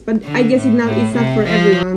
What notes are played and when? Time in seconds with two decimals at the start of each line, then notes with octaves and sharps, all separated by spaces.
0.24 D3
0.54 A2
0.84 A2
1.14 C3
1.44 F3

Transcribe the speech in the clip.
But I guess it not it's not for everyone.